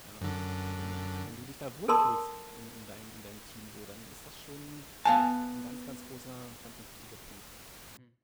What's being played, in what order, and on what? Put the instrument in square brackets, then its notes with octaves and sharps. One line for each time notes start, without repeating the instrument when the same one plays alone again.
[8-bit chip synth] F#2 D3
[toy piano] A4 A#4 A5 C6
[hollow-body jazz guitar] B3 F5 A5 [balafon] G#5